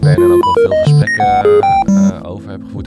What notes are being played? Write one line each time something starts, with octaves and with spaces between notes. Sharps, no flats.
D3
F4
B5
A#4
D#5
D3
A#6
F#5
G#4
G5
G3